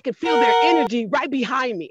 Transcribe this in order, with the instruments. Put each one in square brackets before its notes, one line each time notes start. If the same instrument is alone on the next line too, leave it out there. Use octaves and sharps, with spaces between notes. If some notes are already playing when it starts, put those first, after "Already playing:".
[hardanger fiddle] A#4 F#5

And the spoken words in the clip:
could feel their energy right behind me.